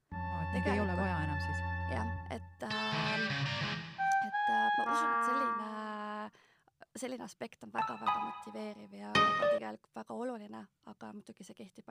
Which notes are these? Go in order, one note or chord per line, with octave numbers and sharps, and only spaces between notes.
F2 C#4 A5
A4
D#3 E3
G3
C#3
D5 A#5
E3 G#3
G5
G#5
A#3
A5 E6
G#5 B5 D#6
D#5
D5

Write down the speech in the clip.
Ahah, et neid ei ole vaja enam siis? jah, et äh, et äh, ma usun, et selline selline aspekt on väga-väga motiveeriv ja, ja ka tegelikult väga oluline, aga muidugi see kehtib